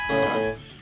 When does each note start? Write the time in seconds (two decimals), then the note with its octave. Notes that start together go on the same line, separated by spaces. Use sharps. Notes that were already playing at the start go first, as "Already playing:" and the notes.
Already playing: G#5 B5
0.09 A2 C#3
0.22 G#2 B2
0.34 A2